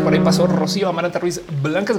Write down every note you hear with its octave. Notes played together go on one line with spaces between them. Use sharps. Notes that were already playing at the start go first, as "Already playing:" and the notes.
Already playing: D#3 F#3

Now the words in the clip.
Por ahí pasó Rocío Amaranta Ruiz Blancas.